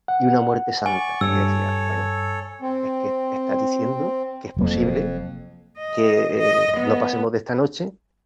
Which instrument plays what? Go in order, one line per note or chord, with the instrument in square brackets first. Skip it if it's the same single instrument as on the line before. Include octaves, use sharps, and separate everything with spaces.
[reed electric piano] F#5
[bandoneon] D5 C#6 [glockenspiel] G#5
[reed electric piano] G2 [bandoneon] A4 C#5 [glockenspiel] E6
[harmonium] C4
[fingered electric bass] F1 F#3 A#3 [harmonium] F2
[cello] D#5
D#5
B3